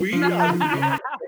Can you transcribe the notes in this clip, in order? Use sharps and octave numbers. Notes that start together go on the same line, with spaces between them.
F3
C#3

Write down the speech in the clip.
Mira,